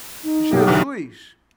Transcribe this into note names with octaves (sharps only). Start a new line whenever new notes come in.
D#4
B1 G4
E2 D3 D#3